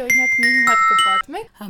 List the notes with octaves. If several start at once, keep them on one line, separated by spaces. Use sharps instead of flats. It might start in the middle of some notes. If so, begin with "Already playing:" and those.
C7
A#6
E6
F#7